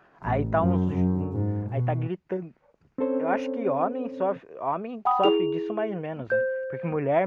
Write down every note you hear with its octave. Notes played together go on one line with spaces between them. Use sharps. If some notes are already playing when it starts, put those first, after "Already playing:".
A1
F#2
F#2
G#2
B2
C4 C#4 A4 C5 C#5
F#5 G5 B5 D#6
E4 G#4 F7
C5 G6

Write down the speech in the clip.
Aí tá uns. Um, aí tá gritando. Eu acho que homem sofre. Homem sofre disso mais menos, né? Porque mulher